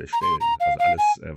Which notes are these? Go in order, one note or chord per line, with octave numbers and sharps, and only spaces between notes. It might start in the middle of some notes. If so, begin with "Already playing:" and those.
A#5
C6
A#5
F5
F5
G#5